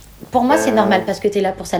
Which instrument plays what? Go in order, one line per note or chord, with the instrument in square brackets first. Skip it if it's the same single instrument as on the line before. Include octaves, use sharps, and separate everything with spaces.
[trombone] A2 [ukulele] A4 C5 C#5